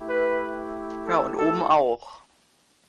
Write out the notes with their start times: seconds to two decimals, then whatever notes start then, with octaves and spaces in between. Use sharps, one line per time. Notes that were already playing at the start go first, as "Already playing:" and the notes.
Already playing: A3 E4 G4
0.10 B4
1.07 A4
1.39 A4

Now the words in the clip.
Ja, und oben auch.